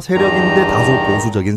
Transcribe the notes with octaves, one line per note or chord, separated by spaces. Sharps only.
E2 G2 D#3 A#5